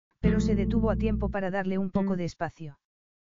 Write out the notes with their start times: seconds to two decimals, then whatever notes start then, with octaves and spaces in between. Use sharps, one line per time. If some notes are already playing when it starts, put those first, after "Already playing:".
0.23 B1 F3 G#3 A3
1.95 G3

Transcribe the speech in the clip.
pero se detuvo a tiempo para darle un poco de espacio.